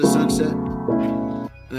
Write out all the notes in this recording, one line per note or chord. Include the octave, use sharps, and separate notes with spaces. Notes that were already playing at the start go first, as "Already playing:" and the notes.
E2 C#3 F#3 A3
B2 A3 C#4 E4